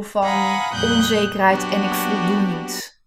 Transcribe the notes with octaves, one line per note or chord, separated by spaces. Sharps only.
F5 F#5 G#5 A#5 B5 D#6
F2 A#2 G3 D#6 F#6 G6
F#3 A#3 B3 D4 F#4 G4